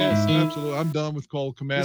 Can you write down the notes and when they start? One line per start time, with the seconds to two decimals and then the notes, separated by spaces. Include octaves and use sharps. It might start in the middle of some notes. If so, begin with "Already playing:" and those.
Already playing: E4
0.11 G#2
0.29 D#3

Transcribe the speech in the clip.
Yes, absolutely. I'm done with Cole Kmet.